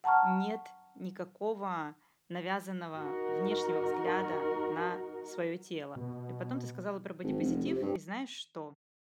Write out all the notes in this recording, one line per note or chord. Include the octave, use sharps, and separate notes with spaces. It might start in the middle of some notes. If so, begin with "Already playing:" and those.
F#5 A5 A#5 C#6 F6
D#4 F#4 A#4
B2
G#1
F1
C3
G2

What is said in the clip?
нет никакого навязанного внешнего взгляда на свое тело. И потом ты сказала про бодипозитив, и знаешь что?